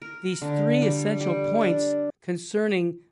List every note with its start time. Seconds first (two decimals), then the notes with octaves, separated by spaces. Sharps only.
0.02 A#4
0.42 D3
0.82 G3
1.20 G3
1.61 D4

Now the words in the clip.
these three essential points concerning